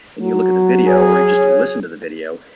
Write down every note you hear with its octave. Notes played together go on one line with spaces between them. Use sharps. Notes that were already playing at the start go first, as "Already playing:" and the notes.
F#3
G#4 C#5